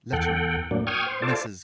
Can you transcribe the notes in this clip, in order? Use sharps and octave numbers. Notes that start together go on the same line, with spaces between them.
E2 A4 F#5 G5
A2 F#3 A#3 D4
G5 C#6 D#6 F6 G#6
C5
F4 A4 C5 D5 A5